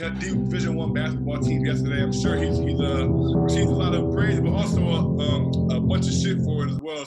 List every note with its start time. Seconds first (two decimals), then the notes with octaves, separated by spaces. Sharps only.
0.02 C2
0.30 C3 G3 B3
0.59 C2
0.85 C3 G3 B3
1.13 C2
1.41 C3 G3 B3
1.69 C2
1.96 C3 G3 B3
2.24 E2
2.51 C3 E3
2.79 E2
3.07 C3 E3
3.34 E2
3.61 C3 E3
3.90 E2
4.18 C3 E3
4.45 F1
4.72 F2 C3
5.00 F1
5.28 F2 C3
5.55 F1
5.83 F2 C3
6.11 F1
6.39 F2 C3